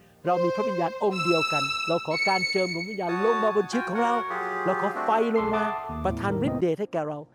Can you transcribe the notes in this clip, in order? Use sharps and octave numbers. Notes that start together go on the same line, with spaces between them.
C5
E6
C#7
F#4 C#5 A5 D#6
F4 F#4 G5 G#5
F#4 A#4 C#5 F#5
F#3 F4 G4 G#4
A3 C4 D4 F#4
B1 G#4 A4 C6 D6 C7
E5 F#5 A5 D6 D#6
D#2
E2 A2
D#3 A#4
C#2 A2 B3 C4 D#5